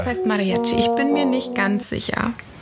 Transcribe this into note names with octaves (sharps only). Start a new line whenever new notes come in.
F#4
A#3
F#2
B3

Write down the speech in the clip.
es heißt Mariachi. Ich bin mir nicht ganz sicher.